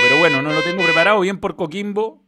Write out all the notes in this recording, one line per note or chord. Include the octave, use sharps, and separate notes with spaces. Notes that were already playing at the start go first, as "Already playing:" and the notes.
Already playing: B4
C5
B4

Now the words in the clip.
Pero bueno, no lo tengo preparado, bien por Coquimbo.